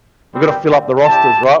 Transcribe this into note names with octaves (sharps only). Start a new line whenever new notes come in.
G3 C4 G4
C4 E4 G4 A5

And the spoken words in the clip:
We've got to fill up the rosters, right?